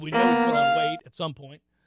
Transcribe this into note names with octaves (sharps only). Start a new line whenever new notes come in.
A#3 B3
F5